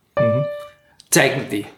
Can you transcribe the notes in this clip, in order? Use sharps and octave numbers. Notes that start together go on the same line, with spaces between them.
D5